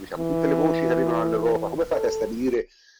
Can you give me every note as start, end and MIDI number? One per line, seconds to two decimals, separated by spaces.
0.19 1.80 52
1.91 2.29 69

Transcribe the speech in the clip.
Diciamo, tutte le voci che arrivano all'Europa, come fate a stabilire